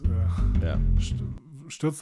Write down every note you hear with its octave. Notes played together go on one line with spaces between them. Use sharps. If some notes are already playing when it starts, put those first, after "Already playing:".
F2
G1
E2
F1
E2
B2